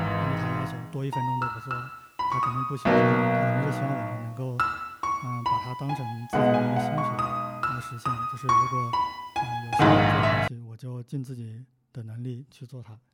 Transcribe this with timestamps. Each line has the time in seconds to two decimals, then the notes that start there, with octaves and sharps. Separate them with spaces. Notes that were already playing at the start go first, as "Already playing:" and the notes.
Already playing: G#1 G#2 E3
1.13 A#5
1.42 E6
1.71 E6
2.19 B5
2.32 C#6
2.43 D#6
2.85 B1 B2 F#3 A#3
4.60 E6
5.03 C#6
5.46 B5
5.89 G#5
6.33 B1 B2 G#3 F#5
6.46 F#5
6.54 G#5
6.76 F#5
6.98 C#6
7.19 D#6
7.63 E6
8.06 D#6
8.49 C#6
8.93 B5
9.36 G#5
9.73 G#5
9.79 A#1 G#2 D#3 F#5
10.23 E5